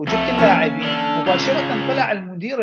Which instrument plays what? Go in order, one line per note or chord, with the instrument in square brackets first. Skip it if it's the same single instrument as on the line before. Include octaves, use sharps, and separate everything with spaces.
[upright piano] C2 [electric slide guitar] F2 A3 A4
[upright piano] E3 A#3 C#4
[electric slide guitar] D3 D4
[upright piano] G#1 [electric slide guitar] C#3 F4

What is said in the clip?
وجبت اللاعبين مباشرة طلع المدير